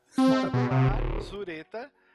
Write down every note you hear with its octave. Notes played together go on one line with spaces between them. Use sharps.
C4
B2
C3
D1